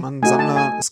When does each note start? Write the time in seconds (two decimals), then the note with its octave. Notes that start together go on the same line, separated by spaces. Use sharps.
0.22 A3 D#4 F#4 G#5
0.39 A5
0.56 G#5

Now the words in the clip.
man sammle, es